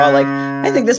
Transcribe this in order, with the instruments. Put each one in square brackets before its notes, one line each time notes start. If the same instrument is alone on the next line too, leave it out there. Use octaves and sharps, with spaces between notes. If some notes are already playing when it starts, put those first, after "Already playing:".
Already playing: [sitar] C#3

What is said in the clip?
all like, I think this